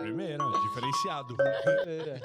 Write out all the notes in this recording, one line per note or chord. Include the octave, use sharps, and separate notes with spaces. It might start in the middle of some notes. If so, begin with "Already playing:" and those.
Already playing: E4 B4
C#6
C#6
B5
C#6
C#5
E5
C#5